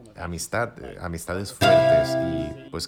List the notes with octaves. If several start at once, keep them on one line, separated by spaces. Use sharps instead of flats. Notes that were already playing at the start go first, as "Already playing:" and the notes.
C3 E4 F5